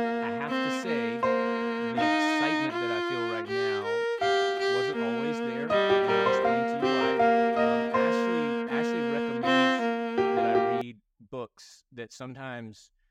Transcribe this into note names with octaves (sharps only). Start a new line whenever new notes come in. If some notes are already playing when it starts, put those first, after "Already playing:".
Already playing: A#3 F5
C4
A#3
A#3 C5
D#4 F5
F4
G4
A#4
G4 F5
G4
A#3
G3 D#5
G4
G3 A#4
C5
A#3 F5
C4 G4
A#4
A#3 F5
A#3 D#5
A#3 C5
A#3
C4 F4
A#3
G4
F4
G4